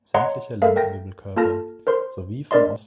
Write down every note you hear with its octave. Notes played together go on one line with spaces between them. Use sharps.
C#5 D#5 F#5 A#5 C6
A3 A4 A#4 E5 F5
A#4 G5 A#6
A#3 F4 A4 A5 F6 A#6
A#4 C5 C6
D4 A#4 D5 D#5 C6